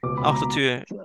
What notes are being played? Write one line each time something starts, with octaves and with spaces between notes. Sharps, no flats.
C#2 B2 D6
B5
A#5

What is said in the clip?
80